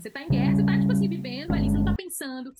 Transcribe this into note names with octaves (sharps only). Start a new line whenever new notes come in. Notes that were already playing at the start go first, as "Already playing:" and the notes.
C#3 G3 C#4
G1 G#3 C#4 D4